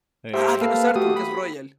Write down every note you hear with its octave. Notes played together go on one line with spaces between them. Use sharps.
G4 C5 E5
A#3 A4 B4 F5
A3 F#4 G4 D#6
B5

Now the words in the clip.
Eh, Ah, que no es Arthur, que es Royal.